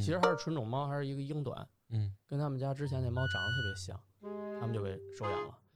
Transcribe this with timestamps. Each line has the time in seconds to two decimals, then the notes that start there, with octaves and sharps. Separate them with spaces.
0.23 A#4 D5
2.85 F#2
3.19 F#6
4.23 G#3 G4
5.22 D#4 F4 G#4